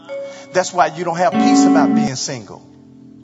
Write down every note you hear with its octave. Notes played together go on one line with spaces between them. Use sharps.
C#5
G3 A3 C4 C#4 F#5